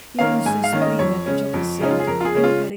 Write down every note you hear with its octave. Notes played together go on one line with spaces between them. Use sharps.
D#3 A#3 C#4 F5
G#2 G#5
F5
D#3 A#3 C#4
D#5
F2 C#5
C#3 G#3 C#4
F2
C#3 G#3 C#4 D#4
F4
G#4
F2 A#4
F4
G#4
C#3 G#3 C#4
F4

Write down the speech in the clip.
io non so esprimerti ciò che sento e mi pare